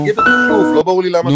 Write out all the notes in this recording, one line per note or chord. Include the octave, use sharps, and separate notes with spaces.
E6
B3 F#6
D#4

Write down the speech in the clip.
אגיד את זה שוב, לא ברור לי למה נו.